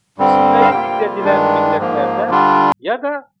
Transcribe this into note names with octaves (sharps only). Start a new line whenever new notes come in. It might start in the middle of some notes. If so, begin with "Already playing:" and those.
G2 D3 G3 C4
F5
C3 G3 A#3 F4 G5
G2 D#3 G#3 D4
G#2 F3 A#3
D3 G3 D4 F4